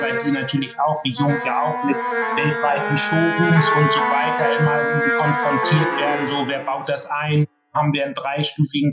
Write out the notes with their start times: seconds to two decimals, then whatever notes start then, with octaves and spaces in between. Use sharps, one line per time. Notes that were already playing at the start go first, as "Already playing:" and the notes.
Already playing: A#3
1.17 B3
1.28 A#3
1.38 B3
1.91 A#3
2.01 B3
2.12 A#3
2.22 A3
2.32 A#3
2.67 G3
2.74 G#3
3.56 A3
3.98 B3
4.40 A#3
5.22 B3
5.43 A3
5.64 F3
5.77 E3
5.91 C#3
6.05 D3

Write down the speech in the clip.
weil die natürlich auch, wie Jung ja auch, mit weltweiten Showrooms und so weiter immer konfrontiert werden. So, wer baut das ein? Haben wir einen dreistufigen